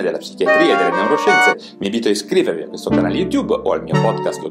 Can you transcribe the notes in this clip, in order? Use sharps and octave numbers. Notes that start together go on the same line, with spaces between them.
C#4 G4 D#5
F5
D4 A#4 C5 C#5
F#5
C2 A3 D4
D3 F#3 A4 A#5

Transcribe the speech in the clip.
della psichiatria e delle neuroscienze, vi invito a iscrivervi a questo canale YouTube o al mio podcast Lo